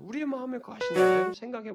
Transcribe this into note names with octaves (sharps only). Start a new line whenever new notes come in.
B4
F#3 F#4 C#5 D5